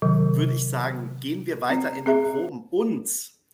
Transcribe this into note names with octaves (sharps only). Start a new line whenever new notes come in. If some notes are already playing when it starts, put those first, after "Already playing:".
C3 D#3 F#3
C4
C4 G#4 E5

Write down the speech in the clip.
würde ich sagen, gehen wir weiter in den Proben und